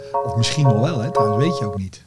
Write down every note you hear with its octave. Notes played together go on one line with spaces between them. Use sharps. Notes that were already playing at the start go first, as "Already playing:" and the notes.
Already playing: G#4 C#5
G#4 C#5 F5 A#5 C#6
G#4 C#5 F5 A#5 C#6
G#4 C#5 F5 A#5 C#6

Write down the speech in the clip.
of misschien nog wel, hè, trouwens weet je ook niet.